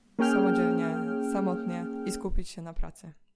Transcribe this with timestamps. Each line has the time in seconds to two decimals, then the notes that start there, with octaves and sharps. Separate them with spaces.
0.19 A#3 C#4 G#4 G5 F6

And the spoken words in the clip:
samodzielnie, samotnie i skupić się na pracy.